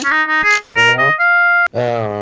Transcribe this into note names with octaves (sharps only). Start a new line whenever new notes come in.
C#4
D#4
D#4
G#4
A#4
D#5
F5